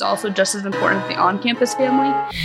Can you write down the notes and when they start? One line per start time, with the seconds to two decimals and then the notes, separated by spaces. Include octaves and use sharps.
0.04 G#2
0.72 B2 D#4 B4
1.54 G#2 A4
1.79 C#3 G#3 A3